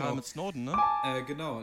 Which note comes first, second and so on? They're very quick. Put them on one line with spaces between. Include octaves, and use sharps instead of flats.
D6 G#5 A5